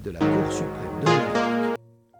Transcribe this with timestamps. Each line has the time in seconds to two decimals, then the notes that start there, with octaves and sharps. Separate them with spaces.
0.21 G#2 D#3 F#3
1.06 A#2 G#3 F4 G#4
1.35 A#3